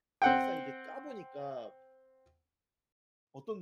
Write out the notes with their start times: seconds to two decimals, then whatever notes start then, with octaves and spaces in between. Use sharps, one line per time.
0.22 C4 F#5 G5